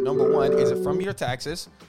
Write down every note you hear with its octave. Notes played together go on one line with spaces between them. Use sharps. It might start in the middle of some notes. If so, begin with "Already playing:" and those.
Already playing: B3 F#4 G4
F#3 A4
D5
F#3 C5
F#4 C5